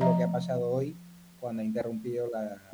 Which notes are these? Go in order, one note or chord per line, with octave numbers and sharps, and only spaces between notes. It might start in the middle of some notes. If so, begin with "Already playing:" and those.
F3 D#5 E5 A#5